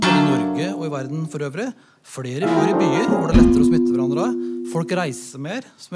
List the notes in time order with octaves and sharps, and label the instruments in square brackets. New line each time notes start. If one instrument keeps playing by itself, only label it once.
[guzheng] F#3 A3 A#3 D4 G5 A5
[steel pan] A#3 E4 F4 G#4 E5 F5
G#3 F#4 G#4 G5 A#5
C#4 D4 E4 F#4 A4 C5
B4 F5 A#5
G3 A3 A#3 C4 C#4 G#4
[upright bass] B3 F4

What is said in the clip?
både i Norge og i verden for øvrig. Flere bor i byer hvor det er lettere å smitte hverandre. Folk reiser mer, som